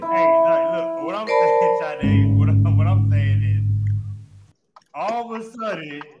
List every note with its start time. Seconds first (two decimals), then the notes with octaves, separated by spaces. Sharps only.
0.02 E4
1.27 A#4 C5 D5 A5 B5
2.03 G1 G#2 C#4